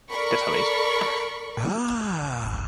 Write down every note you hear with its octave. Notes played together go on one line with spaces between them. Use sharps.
A4 A#4 D5 B5 C#6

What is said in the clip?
ya sabéis. ¡Ah!